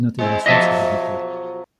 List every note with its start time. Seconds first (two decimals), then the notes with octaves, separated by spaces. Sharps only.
0.19 G#3 C4 E4
0.46 B2 F3 F#3 D#5 E5 A5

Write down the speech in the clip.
d'intégration de ces éditeurs.